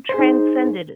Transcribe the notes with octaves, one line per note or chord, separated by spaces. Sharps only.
D#4 G#4 C5